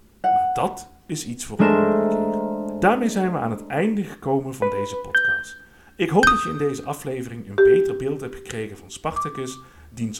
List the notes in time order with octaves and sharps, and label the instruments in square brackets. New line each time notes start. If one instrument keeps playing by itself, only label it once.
[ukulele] F#5
[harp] G#3 A3 D4 A#4 C5 E7
[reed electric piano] B4
G6
[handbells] D#6 G6
[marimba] G4
D6